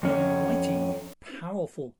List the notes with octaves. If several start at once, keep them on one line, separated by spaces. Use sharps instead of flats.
F2 C#4